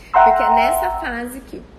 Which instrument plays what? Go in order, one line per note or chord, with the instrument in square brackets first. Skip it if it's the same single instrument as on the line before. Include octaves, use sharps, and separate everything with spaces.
[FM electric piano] E5 F#5 G5 A#5 C6 E6